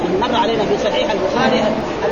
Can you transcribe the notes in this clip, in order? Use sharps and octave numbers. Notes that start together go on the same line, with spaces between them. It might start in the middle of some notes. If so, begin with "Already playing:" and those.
Already playing: D4 F4
A#3 D4
A#3
A3 C4